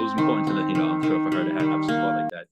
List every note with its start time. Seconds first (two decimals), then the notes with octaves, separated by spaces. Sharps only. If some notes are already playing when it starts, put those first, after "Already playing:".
Already playing: C4
0.18 D#3
0.47 C4
0.75 D#3
1.03 D#3
1.32 G3
1.60 D#3
1.88 A#3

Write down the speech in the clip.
It was important for the, you know, I'm sure for her to have support like that.